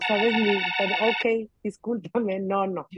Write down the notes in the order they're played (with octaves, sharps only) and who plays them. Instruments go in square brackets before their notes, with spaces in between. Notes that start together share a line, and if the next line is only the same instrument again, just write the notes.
[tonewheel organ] F#5 A5 A#5